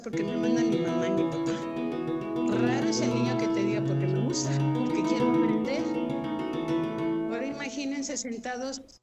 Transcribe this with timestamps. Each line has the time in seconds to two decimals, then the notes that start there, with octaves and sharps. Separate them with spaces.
0.13 E3
0.28 B3
0.43 B3
0.58 E3
0.72 E3 E4
0.87 B3 E4
1.03 B3
1.17 E3 C#4
1.32 E3 E4
1.47 E3 E4
1.62 G#3 D#5
1.76 B3 G#4
1.92 E3 F#4
2.07 E3
2.21 G#3
2.36 B3
2.52 B2
2.66 A3
2.81 A3
2.96 B2
3.11 B2 E4
3.26 A3
3.41 A3
3.55 B2
3.71 C#3
3.85 C#3
4.00 G#3
4.15 B3
4.30 C#3 D#4
4.44 C#3
4.60 G#3 D#4
4.75 B3
4.89 E3 D#4
5.04 A3 E4
5.20 A3 B3
5.34 E3 D#4
5.49 E3
5.64 A3 C#4
5.79 A3 D#4
5.94 E3 B3
6.09 E3 C#4
6.24 A3 D#4
6.39 A3 F#4
6.53 E3 A4
6.68 E3 B4
6.83 A3
6.98 A3